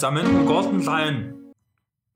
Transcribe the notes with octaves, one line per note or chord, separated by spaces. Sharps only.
A#3 C#4